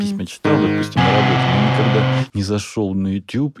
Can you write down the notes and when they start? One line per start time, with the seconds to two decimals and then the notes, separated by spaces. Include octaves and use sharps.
0.45 G#2 D#3
0.97 C3 F#4 G#5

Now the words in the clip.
письма читал, допустим, на работе, но он никогда не зашел на YouTube.